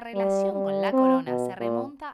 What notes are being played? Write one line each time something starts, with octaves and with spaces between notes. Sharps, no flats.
G3
G3
C4
B2
A#2